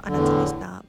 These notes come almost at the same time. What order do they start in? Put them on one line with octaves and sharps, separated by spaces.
D3 E2 A2